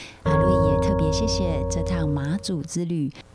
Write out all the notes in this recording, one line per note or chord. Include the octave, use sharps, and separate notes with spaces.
G#1 F2 A#4 C#5